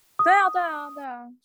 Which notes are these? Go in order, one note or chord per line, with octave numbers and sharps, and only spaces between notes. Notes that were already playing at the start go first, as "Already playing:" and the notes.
D#6